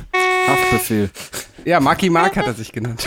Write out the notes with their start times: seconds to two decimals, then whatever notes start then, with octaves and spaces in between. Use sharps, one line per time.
0.14 F#4
2.18 F#4
2.23 G4
2.41 G#4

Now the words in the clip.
Haftbefehl. Ja, Marky Mark hat er sich genannt.